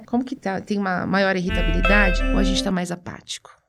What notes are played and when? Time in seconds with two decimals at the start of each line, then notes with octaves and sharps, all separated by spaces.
1.49 D#1 A3 F4
1.85 C5 E5
2.20 C4 D5